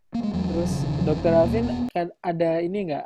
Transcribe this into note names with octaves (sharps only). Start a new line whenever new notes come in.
A#3
G#3
E2 F#3
E1
C#3
E3
E2 D#3
F#3
F#1 E3
B2 G#3
D#2 A#3
E1 B3